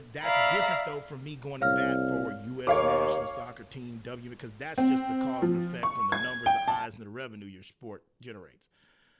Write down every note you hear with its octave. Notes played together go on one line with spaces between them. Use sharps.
D5 E5 F5 A#5 B5
C2 C#5 F5 F6
D#2 C#5 F5 D6
C4
F3
C#6
G#6
G5
A5